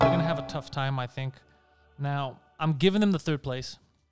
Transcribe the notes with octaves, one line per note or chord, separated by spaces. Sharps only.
C2 C3 C#4 E5 G5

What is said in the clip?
They're going to have a tough time, I think. Now, I'm giving them the third place.